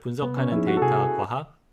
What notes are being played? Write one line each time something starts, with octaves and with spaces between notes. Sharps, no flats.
C3 B3
C#4
F3 A#3 D#4 E4 G#4
F#4
A4
C3 G#4